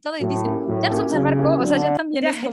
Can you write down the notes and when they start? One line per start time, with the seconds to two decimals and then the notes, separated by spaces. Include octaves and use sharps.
0.21 A2 F#3
0.44 A#3 C#4 E4 G4
0.67 A2 F#3
0.90 A#3 C#4 E4 G4
1.13 C#3 F#3
1.36 A#3 C#4 E4 G4
1.60 D3 F#3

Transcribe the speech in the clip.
todo y dicen, ya nos vamos al barco, o sea, ya también ya, es como